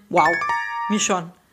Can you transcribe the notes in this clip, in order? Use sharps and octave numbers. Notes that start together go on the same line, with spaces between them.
C#7
A6
G#6
D6
A#5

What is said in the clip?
Wow. Mir schon.